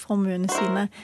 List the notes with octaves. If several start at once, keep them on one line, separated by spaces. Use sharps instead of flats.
E4 F#4 A#4 C5